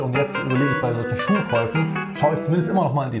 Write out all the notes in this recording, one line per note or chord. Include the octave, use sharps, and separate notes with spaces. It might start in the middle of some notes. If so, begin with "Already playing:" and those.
G3 G#4 A#4
A#4 C5
C5
D#3 B4 C#5
B3
D5
C#5
A#3 A#4 C5
B4
A#4 C5
G3 G#4 A#4
F#4 G#4
E3 E4
A#3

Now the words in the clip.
und jetzt überlege ich bei solchen Schuhkäufen, schaue ich zumindest immer noch mal in die